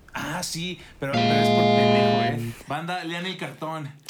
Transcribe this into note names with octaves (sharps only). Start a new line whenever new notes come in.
A#2 G#3 G4 F5